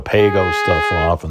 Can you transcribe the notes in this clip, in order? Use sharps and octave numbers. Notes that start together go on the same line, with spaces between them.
G#4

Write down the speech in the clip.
PAYGO stuff off in